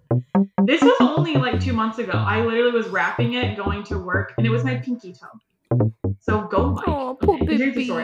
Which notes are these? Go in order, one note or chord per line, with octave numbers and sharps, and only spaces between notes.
B2
G3
G3
C#4
B3
D3
C#3
F#2
A2
G2
B2
G2
E2
E2
G2
B2
B2
A2
G2
F#2
E2
F#2
E2
E2
E2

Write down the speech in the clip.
This was only like two months ago. I literally was wrapping it, going to work, and it was my pinky toe. So go, Mike. Aw, poor okay, here's the story.